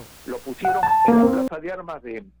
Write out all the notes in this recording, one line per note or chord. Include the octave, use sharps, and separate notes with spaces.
F#5
A5
A#3
C4